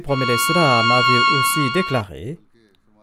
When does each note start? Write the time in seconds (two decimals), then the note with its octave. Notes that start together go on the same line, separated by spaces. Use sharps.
0.14 C#6 F6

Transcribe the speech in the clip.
promet l'Islam avait aussi déclaré